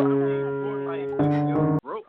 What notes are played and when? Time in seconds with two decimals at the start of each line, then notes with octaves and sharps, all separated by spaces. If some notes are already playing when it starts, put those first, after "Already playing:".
Already playing: C#3
1.19 D3
1.55 D#3